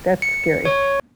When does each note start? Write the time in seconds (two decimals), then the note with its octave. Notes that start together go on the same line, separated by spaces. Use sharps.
0.22 C#7
0.65 C#5